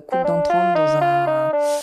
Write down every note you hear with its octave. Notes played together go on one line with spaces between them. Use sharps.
C4
D4
F4
D#4
F4
D#4
D4